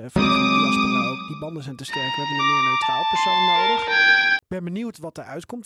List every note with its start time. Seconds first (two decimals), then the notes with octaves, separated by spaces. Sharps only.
0.16 F#3 G#3 C4 D6 D#6
1.90 A#5
2.40 D6
2.83 A5
3.15 C6
3.57 A#4
3.89 G5 G#6